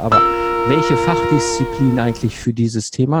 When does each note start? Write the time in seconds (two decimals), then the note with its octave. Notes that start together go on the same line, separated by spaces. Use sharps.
0.12 F4 A#4 E6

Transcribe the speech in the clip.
Aber welche Fachdisziplin eigentlich für dieses Thema?